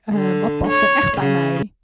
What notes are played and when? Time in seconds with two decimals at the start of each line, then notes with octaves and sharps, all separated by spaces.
0.13 D3
0.67 C#5
1.17 C#3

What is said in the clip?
eh, wat past er echt bij mij?